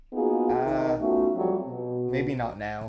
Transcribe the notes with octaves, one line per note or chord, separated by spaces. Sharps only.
A#3 B3 D#4 F4 F#4 G#4
D#3
A3 B3 C#4 D#4 F4 F#4
F2 F#3 G3
B2